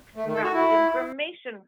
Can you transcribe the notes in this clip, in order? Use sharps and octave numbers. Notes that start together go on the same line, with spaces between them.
A3
D#3
A4
F#4
E4